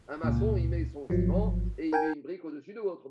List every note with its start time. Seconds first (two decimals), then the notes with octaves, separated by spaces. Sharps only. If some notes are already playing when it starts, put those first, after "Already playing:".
0.24 C#2 A#2
1.10 G#1 F3 F#3
1.93 A#4 G5 G#5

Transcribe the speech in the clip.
Un maçon, il met son ciment et il met une brique au-dessus de l'autre.